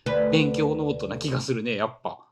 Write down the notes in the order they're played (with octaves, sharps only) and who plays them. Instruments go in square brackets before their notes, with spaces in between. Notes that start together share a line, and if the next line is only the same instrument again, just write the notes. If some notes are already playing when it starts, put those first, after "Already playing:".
[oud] D2 B4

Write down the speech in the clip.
勉強ノートな気がするね、やっぱ。